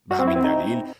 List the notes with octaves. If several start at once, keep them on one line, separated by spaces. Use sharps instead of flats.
F#4
C4
E4
C4
D#4